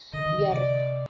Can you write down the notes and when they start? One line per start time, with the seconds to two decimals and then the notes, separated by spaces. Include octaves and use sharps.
0.13 D3 D#5
0.26 D#3
0.38 D3
0.50 C3 D5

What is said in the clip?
Biar